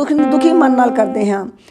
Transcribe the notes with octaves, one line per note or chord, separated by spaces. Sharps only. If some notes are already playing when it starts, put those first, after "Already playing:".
C4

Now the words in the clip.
ਦੁਖੀ ਮਨ ਨਾਲ ਕਰਦੇ ਹਾਂ।